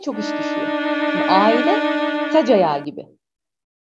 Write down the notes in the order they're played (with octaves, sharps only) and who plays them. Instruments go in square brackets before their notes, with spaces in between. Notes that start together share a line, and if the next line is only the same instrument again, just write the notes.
[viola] D4 D#4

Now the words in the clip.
çok iş düşüyor. Şimdi aile sac ayağı gibi.